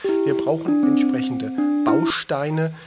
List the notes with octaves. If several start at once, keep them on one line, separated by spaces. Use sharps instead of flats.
G4
E4
D4
C4
D4
E4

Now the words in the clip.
Wir brauchen entsprechende Bausteine,